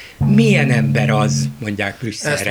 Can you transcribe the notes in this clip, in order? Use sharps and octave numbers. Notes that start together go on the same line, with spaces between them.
C#3 A3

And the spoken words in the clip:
milyen ember az, mondják Brüsszelre.